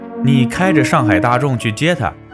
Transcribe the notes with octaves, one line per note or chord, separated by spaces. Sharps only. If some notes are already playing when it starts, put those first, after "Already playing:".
Already playing: A#3
D4
D#4